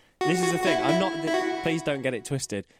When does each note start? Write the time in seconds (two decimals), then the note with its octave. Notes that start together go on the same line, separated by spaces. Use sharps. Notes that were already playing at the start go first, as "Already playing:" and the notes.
0.21 F#4
0.44 F#4
0.62 F#4
0.67 E4
0.88 E4
1.27 E4
1.34 F#4